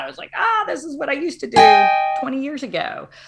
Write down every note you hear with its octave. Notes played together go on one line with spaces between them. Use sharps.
D#5 G5 G#5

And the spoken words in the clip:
I was like, ah, this is what I used to do 20 years ago